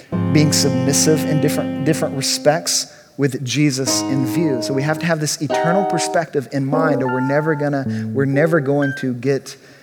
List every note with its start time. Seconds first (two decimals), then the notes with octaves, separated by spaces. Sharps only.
0.12 G#2 F3 C4
3.87 G#2 D#4
5.50 D#4 G4 F#5 A#5
6.72 C4 C#4 A#4 B4 D5 G#5
7.05 A5 F6
7.86 A2 A3
8.34 G4
8.82 G6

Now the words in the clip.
being submissive in different, different respects with Jesus in view. So we have to have this eternal perspective in mind, or we're never gonna, we're never going to get,